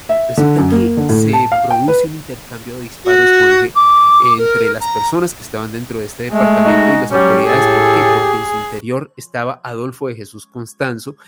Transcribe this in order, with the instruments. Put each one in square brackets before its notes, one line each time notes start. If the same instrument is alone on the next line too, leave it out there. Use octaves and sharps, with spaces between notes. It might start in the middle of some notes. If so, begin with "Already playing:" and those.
[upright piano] E5
D3
F#2
A#3
D3
A2
A5
F5
G5
B4
[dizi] F#4
D6
A#4
A#5
[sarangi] G#3 [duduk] A3
[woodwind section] D#4 F#4
[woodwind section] F#3 G3 [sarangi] C#4 [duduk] G4
[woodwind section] A2 A4 [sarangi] G#4